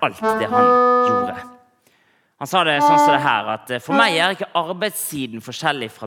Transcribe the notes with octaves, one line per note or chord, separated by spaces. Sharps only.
A3
B3
D4
C#4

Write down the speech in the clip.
alt det han gjorde. Han sa det sånn som det her, at for meg er ikke arbeidstiden forskjellig fra